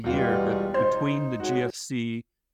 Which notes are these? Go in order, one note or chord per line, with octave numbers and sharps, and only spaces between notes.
E2 B2 G3 G#3 F4
D#4 C5 C6
G#3 F#4 C#5